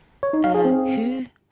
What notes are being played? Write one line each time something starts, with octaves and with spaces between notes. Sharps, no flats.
C#5
D#4
F5
G#4
C4